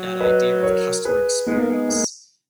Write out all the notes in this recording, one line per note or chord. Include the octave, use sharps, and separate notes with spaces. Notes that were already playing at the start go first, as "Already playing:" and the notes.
Already playing: F#3
B4 D#5
A#4 C#5
G#4 B4
G#3 B3 D#4
A#3
G#3
A#3